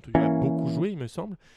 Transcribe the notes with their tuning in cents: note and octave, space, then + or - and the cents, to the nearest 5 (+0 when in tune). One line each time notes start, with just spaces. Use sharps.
E3 +0 A#3 +10 C#4 +0